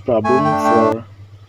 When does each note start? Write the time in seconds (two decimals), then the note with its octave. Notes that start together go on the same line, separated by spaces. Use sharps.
0.24 A3 G#5
0.45 G5
0.51 D4
0.65 G5